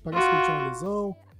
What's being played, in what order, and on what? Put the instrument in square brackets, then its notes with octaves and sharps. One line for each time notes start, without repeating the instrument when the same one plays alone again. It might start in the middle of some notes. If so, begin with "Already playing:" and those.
[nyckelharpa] F4 F#4